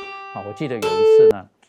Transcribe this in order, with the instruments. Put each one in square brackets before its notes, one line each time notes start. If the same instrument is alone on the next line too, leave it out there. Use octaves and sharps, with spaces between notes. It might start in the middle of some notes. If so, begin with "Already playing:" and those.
Already playing: [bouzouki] G4
A4